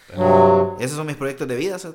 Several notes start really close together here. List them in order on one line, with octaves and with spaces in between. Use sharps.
G2 F#3 C3